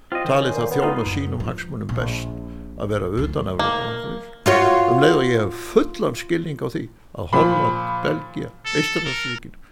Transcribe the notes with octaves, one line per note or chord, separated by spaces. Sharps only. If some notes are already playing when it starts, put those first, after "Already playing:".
C4 F4 D#5
D#3 C5
C#4
A#2
B3
D#4 F4
F#2
F3
A#1
D2 F3
A#3
F4 F#4 C#5
A#2 F3 B5
A4
A#4